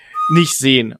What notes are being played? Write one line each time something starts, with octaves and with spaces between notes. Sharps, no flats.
D#6